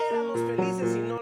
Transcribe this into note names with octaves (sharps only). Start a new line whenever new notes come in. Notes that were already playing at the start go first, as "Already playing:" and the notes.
Already playing: A#4
A#3
A#2
F#3
A#2